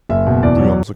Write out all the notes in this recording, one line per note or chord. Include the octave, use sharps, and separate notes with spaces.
F#1 E5
B2
E2 D5
F#3